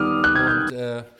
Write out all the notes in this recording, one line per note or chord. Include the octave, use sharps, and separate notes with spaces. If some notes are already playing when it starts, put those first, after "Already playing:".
Already playing: D#3 G3 B3 D6 D#6 F6
F#6
G#6
G6